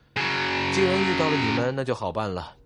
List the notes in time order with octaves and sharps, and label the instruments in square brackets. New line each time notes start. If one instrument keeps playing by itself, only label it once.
[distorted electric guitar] C#3 F#3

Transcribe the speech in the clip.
：“既然遇到了你们，那就好办了。